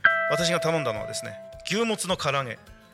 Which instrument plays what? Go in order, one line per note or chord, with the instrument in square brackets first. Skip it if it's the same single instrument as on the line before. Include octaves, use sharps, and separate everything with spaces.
[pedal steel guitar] E5 E6 G6